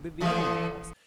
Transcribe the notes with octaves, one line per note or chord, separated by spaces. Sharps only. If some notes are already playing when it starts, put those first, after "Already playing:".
D3 E3 F3